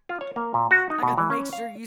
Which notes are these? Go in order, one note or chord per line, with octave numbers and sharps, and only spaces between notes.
F4
C#5
A#3
A#2
F#4
D#4
B2
E3
C#4
F5